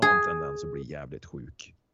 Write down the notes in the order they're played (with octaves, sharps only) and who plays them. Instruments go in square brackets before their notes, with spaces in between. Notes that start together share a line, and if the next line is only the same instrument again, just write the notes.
[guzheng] G#4